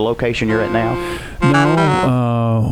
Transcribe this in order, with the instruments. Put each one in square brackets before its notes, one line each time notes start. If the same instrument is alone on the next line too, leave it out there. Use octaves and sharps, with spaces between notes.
[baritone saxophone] F3
F3
E3
F3
G3
F#3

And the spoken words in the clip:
location you're at now? No, uh,